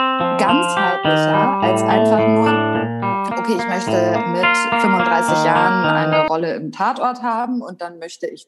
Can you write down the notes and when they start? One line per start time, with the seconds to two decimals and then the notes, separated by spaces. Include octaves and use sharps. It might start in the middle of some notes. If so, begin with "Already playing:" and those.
Already playing: C4
0.21 F3
0.49 F3
0.77 G4
1.05 D#3
1.34 G3
1.62 A2
1.91 A3
2.19 A2
2.46 D4
2.75 A#2
3.02 G3
3.31 A#3
3.59 A#3
3.88 A2
4.15 A#3
4.43 F4
4.72 A#3
5.00 A#3
5.28 D#3
5.55 A#3
5.84 D#3
6.13 D#4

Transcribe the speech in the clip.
ganzheitlicher als einfach nur, okay, ich möchte mit 35 Jahren eine Rolle im Tatort haben und dann möchte ich